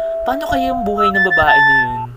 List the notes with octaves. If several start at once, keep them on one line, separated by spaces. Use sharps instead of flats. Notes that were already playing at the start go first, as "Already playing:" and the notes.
Already playing: E5
F5
E6
A6
A6
A5 A6